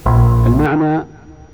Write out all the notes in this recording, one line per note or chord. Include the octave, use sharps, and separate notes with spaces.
A#1